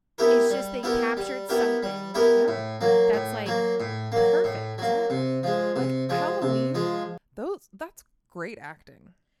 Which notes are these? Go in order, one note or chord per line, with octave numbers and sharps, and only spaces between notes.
B3 E4 G4 A#4
G3
B3 E4 G4 A#4
G3
B3 E4 G4 A#4
G3
B3 E4 G4 A#4
A2
F#3 A#3
A2
F#3 A#3
A2
F#3 A#3
A2
F#3 A#3
C3
F3 G#3
C3
F3 G#3
C3
F3 G#3